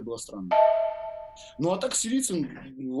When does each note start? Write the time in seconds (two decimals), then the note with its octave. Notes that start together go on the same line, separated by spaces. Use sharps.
0.51 D#5 E5 A5